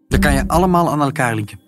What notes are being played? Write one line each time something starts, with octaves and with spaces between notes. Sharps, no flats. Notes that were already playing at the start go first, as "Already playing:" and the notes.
G3
F3
F#3
D#3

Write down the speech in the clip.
Dat kan je allemaal aan elkaar linken.